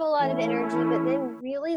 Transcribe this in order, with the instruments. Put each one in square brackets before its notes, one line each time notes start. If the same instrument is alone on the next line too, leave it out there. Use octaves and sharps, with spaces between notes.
[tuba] E3 [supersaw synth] A3 C#4 E4
[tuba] E3